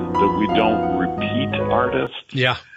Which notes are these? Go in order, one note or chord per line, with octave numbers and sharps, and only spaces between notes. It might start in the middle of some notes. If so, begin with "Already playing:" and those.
Already playing: F#2 F3 B3 D#4
B5
F#2 F3 B3 D#4 F5
F#5
G#1 G#2 F#3 D#5
C#5
B4
C#5
F#3 A#4